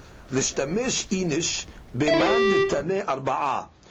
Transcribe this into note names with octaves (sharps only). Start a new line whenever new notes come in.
E5
E4
C5
G4